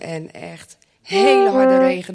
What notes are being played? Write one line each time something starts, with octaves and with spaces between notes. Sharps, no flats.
G4
C4